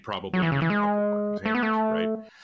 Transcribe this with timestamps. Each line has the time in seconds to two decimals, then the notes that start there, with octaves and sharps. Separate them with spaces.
0.33 F#3
0.43 E3
0.52 C#3
0.62 E3
0.70 G#3
1.46 A3
1.55 B3
1.63 A3